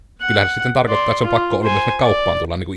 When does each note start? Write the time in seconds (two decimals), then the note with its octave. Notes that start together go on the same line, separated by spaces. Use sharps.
0.21 F#5
0.88 D5 C6
1.22 F4
1.63 C5 G#5
2.03 D5